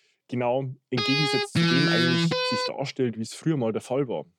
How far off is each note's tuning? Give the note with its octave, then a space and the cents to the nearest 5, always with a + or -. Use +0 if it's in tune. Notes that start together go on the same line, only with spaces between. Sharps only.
G#4 -10
E3 +35
B4 +35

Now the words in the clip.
genau entgegengesetzt zu dem eigentlich sich darstellt, wie es früher mal der Fall war.